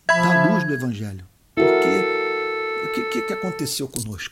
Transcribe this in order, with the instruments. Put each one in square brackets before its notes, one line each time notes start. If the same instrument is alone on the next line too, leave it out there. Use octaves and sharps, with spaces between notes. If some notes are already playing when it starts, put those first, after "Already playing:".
[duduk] F3 [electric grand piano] E5 B5 [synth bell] G#6
[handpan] E4 F#4 A#4 [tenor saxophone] A4